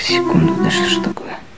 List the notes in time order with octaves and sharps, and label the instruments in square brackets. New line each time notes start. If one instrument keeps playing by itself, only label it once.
[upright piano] C3 [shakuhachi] F4
[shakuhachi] E4
[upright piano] G3 [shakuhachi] E4
[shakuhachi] F#4
[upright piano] F#3 [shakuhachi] F4
[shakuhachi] E4